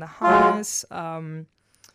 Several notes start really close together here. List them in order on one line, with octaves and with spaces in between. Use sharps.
F4 F#3 G#3